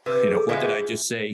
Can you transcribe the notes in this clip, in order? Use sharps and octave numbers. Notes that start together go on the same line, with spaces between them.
C3 B4
G#4
A4
F3 G#3 B3 E4
G#4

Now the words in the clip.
you know, what did I just say?